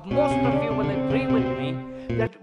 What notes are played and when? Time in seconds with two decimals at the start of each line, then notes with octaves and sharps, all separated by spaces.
0.11 B2 C#4
0.31 C3
0.44 C3
0.51 C#3 D4
0.71 C3
0.83 D3
0.91 C#3 C4
1.10 C#3
1.30 C3
1.38 B2
1.46 C3
2.10 A#2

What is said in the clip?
most of you will agree with me, that